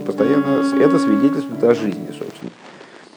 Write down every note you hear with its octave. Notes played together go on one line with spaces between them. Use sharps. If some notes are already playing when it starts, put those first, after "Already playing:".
Already playing: D3 G3
C#4
C#4
C#4
D3 A3 E4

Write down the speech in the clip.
Постоянно это свидетельствует о жизни, собственно.